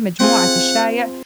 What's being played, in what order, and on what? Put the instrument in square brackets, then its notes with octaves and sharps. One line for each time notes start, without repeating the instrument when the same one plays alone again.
[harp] C4 F4 G#4 [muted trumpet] F#5